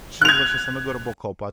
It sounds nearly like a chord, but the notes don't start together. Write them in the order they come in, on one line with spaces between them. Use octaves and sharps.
F#6 F7 G#6